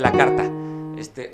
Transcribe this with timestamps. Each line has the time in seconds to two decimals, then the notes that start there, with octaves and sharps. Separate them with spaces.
0.05 G#4
0.13 D#3 F#4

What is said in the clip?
la carta. Este,